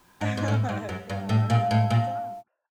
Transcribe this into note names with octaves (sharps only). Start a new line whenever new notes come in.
G#2
G#2
A2
G#2
F#2
G2
A2
A#2
A2
A#2